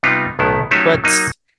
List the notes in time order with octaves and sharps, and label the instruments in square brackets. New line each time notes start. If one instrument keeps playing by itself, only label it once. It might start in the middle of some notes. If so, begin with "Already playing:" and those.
[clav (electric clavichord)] C3 G3 B3 D#4 F4
B1 A2 D#3 B3 E4
F#3 A3 C#4 D#4 G4 E5
F#3 A#3 D#4 D#5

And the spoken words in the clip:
But